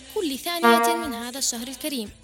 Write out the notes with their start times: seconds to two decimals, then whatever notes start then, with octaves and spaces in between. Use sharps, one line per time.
0.63 A#3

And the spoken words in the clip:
كل ثانية من هذا الشهر الكريم.